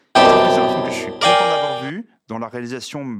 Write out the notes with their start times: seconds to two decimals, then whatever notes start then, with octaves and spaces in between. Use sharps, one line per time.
0.15 C2 F#2 B2 G4 G5 A5
1.21 A#4 D5 F5 G5 G#5